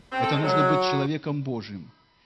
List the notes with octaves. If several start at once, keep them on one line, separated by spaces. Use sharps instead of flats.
C4
A4
G#3
F#3